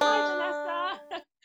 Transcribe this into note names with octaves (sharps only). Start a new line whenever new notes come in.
D4